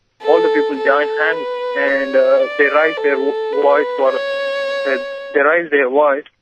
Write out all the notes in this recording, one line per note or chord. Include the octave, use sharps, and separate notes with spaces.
A4
A4
B4
C#5
D5
A4
B4
C#5